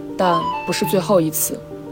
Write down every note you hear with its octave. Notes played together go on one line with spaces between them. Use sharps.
B5
C6
B5
A5
A5